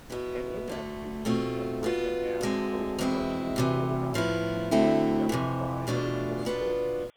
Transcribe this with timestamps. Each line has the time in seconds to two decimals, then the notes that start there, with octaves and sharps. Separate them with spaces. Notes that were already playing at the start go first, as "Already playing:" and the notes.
0.10 B2 B3 E4
0.68 D2 D3 A3
1.25 B2 A3 C4 F4
1.83 B2 B3 F4
2.41 D2 D3 G#3 C4
2.99 E2 B2 G#3 C4 E4
3.56 D2 C3 E3
4.14 A2 F3 B3 E4
4.71 D2 D3 A3 C4 E4
5.29 F2 C3 E3
5.87 E2 B2 A3 D4 F4
6.45 B2 B3 D4 F4